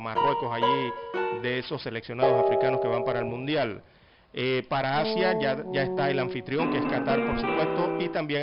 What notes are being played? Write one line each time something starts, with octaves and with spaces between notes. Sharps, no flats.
A#4 A#5 B5
A#4 C#5 B5
F#4 A#4 A5
G4 A#4 C#5 D#5 E5 G#5
A3
F#3
B2 D3
A#2 C#3
B2 A#3
E3 G4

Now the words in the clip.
Marruecos allí de esos seleccionados africanos que van para el Mundial. Eh, para Asia ya, ya está el anfitrión, que es Qatar, por supuesto, y también